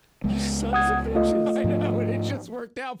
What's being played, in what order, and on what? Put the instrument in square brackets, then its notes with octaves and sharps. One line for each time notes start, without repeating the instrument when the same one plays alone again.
[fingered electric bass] C#2 G#3 B3
[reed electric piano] F#5 D#6 G#6
A3 F4 D#5
[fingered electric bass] G#2 F3 D4